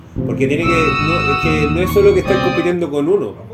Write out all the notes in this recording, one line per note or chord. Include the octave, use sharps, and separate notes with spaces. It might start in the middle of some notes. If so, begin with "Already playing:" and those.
A1 C3 F3
B1 A#2 C#3 F#4 D#6 E6
G#1
A1 D#2
C#6
C#2 B2 C4 D5 D#6